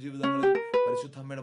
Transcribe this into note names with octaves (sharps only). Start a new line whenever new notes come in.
C#4
G4
A#4
B4